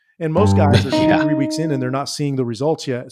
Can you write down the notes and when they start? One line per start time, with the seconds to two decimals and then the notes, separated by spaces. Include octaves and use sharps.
0.37 G2
0.92 D#4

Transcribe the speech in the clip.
And most guys are two, yeah. three weeks in and they're not seeing the results yet.